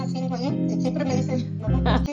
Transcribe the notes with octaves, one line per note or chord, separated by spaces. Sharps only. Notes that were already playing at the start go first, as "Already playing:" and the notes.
Already playing: C3 F3 G#3
C3 F3 G#3 C4 D#4
G#2 D#3 G3
C2 C3 F3 C4